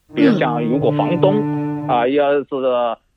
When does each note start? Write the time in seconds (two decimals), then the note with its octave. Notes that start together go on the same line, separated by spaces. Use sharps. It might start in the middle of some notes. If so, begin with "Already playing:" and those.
0.12 D#3
0.82 D3
1.18 D3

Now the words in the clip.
比如像如果房东啊要是